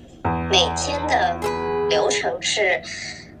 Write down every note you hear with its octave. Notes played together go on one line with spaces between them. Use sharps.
E2
G#4 A4 B4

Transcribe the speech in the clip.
每天的流程是